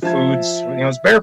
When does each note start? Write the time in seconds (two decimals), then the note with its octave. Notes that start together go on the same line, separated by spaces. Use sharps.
0.02 F3 E5 A5 G#6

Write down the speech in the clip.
foods. You know, it was bear